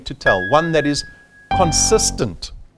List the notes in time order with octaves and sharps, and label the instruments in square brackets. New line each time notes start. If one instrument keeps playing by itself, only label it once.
[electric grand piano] G#6
[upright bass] F#1 [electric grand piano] G5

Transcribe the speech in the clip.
to tell, one that is consistent,